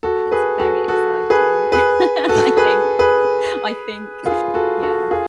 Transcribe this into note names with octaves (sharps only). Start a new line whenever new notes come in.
F#4 A4
G#4 B4
F#4 A4
F#4 A4
G#4 B4
G#4 B4
F#4 A4
G#4 B4
G#4 B4
F4 G#4
F#4 A4
F#4 A4
F4 G#4